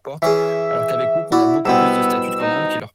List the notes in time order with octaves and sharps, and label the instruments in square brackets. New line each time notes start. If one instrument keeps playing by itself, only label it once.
[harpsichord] E3 C#4 G#4 [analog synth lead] E5
[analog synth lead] E4 [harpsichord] F#4 D5
[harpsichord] C2 B2 C4 [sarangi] B3 [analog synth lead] E6
[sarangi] D#4